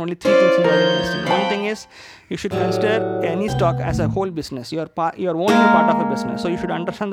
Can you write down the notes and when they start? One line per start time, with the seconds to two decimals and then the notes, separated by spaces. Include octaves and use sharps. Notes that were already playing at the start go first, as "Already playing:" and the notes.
0.25 C#4 E4 F4 C5 D5
0.64 F3 A#4 C#5 G6
1.26 F#3 C4 F5 G5 A5 B5
2.51 A2 F#3 G3
3.48 C2 G#3 B3 G5
3.89 A2 D#3
5.48 G#3 A#3 A#4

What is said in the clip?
only three things in value investing. One thing is you should consider any stock as a whole business. You are par- you are owning a part of a business so you should understand